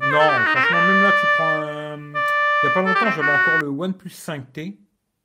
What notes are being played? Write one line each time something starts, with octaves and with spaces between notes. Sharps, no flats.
D5
C5
A4
G4
F#4
D#4
C4
A#4
D5
D5
A4
G4
C4
F#4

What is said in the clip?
Non, franchement, même là, tu prends un. Il y a pas longtemps, j'avais encore le OnePlus 5T